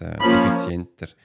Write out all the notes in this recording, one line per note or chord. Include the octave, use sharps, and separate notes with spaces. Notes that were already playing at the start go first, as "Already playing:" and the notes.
F3 A#3 C#4 B5